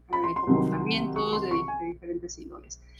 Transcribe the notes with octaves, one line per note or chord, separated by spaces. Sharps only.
B5
C6
C6
C2 C3 D#3 F#3
C#6
C6
C#6
G#5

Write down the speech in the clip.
Eh, comportamientos de, diferentes ídoles.